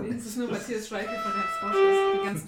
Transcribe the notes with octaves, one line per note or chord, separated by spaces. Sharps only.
E5
G4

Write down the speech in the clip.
Es ist nur Matthias Schweighöfer, der ein Frosch ist, den ganzen